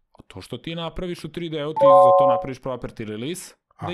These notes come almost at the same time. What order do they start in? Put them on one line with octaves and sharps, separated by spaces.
A5 C#5 C6 F#5